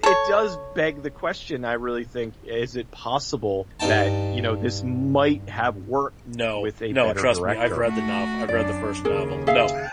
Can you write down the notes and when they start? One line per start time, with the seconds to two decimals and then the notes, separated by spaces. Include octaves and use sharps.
0.03 A4 C#5
3.80 G2 D#4 G5 A5
7.51 E4
7.85 A3 F#4
8.48 F#2 D4 D5
9.05 D#2 C#3 G#4 A#4
9.47 G#4 E5 F5